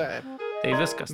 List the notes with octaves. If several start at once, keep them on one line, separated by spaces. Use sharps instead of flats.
C4
G#4 A#4
D#5
G#3 E4 G#4 D5 A#5 C6
A#4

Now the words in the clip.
Taip. Tai viskas.